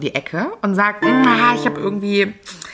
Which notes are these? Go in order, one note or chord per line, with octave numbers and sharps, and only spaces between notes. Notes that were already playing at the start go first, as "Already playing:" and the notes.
D3 E4 D#5 C6 A6